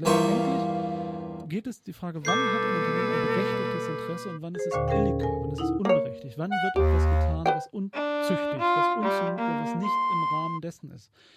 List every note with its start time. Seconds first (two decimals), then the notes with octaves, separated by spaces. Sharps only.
0.05 E2 G2 A#3 F4 C5 C#6
2.25 B2 G3 A#3 A4 B4 D6 G6 C7
4.55 G#4 C5
4.71 D#2 A#2 D3 C5 F5 C#6
4.88 C#4 G#4 A#4 C5 F5 G5
5.19 A4 A#4 G#5
5.58 D#4 E4 F#5
5.85 A#3 C#5
6.51 F#5
6.76 D#2 G4
7.46 B4 C5 G5
7.94 D4
8.59 F4
9.03 G3
9.39 A#3
9.84 C6